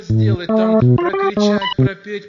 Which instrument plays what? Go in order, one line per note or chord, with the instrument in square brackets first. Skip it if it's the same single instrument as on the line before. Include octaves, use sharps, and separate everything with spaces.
[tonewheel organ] A2
A3
B2
F4
G4
G#3
B5
C3